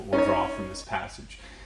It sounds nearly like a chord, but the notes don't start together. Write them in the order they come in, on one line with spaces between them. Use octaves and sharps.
C#4 D#4 C#5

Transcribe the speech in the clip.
we'll draw from this passage.